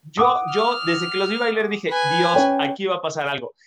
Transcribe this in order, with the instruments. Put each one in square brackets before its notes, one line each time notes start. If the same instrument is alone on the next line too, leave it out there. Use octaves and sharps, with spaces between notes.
[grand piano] F#5 D6 D#6
[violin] F6
B4 G#5
[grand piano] C#4 C#5 G5